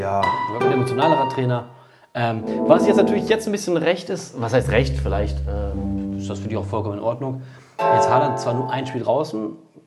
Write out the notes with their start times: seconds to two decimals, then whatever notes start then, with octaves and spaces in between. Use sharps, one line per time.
0.23 B5
0.61 G4
1.02 A#5
2.41 D#2 A2 A3 B3
4.59 C#2
5.74 G2
7.79 F3 A3 G4 C#5 E5 A5